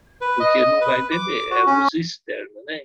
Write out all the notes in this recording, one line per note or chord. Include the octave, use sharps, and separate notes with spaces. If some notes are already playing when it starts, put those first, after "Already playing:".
B4
D#5
D#5
B4
D6
F#4
C#4